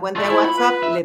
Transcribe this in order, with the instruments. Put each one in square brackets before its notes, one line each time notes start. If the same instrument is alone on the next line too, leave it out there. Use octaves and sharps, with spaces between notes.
[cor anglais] A3 [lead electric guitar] F4 D5
[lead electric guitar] E4 [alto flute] C5
[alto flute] F4 [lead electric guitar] B5
[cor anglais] B4
[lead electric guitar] E5